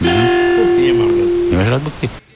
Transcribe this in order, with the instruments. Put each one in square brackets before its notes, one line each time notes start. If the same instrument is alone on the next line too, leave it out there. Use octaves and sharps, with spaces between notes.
[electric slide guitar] F4 G4 F5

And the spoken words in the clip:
Mhm. Buchty nemám rád. Nemáš rád buchty?